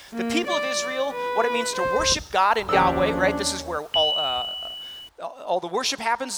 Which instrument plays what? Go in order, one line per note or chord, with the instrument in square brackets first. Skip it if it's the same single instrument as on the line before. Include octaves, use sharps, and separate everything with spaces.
[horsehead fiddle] A#3
D5
B4
C5
[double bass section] D#2 C#4 [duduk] F3 [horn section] D4 [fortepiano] G4 E6
[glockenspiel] F#7